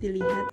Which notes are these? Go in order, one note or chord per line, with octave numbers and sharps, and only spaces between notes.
B4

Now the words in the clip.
dilihat